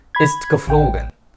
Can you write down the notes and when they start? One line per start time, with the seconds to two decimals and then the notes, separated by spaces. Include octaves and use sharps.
0.15 B5 G#6
0.67 A1 G5